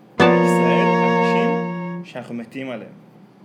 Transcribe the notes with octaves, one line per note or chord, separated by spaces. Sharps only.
F3 A#3 B3 C#5 D5 A5 A#5